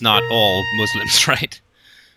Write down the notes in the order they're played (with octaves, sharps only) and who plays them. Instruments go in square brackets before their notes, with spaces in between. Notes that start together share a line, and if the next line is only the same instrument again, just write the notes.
[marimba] B2 A#4 E6 [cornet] A#5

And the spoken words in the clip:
not all Muslims, right?